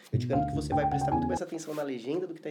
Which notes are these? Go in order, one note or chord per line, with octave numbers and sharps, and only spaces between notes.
B2
D2 F5
D2
D2 G5
G5
C#3 F#5
G5
E2 G#5